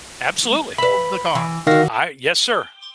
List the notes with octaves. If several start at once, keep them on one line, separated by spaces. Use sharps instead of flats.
B4 E5 B5
E3
D3 D#3 F#4 F5 A#6